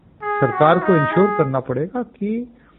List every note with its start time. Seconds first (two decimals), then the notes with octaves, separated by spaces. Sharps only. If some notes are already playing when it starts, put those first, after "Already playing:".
0.22 G#4
0.52 F#4
0.82 D#4
1.12 G#4